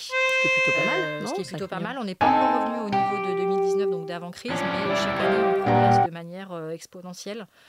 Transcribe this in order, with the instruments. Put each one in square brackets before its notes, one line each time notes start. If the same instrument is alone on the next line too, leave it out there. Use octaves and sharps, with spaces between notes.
[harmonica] C5
[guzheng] C4 D#4 A4 [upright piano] G#5
[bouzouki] G4
[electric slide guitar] F3 C#4 D4
[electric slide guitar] G3 E4 [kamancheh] D5
[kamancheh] G4 [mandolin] C5 D#5 F5
[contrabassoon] G2 [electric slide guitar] A#2 [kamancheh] F#5 [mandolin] G5 A#5